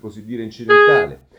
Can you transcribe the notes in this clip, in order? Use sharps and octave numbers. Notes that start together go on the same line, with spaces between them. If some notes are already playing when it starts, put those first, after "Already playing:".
G#4